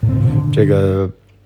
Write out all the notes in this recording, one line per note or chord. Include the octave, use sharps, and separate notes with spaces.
A2
C4
B2
A#2
D3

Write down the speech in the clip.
这个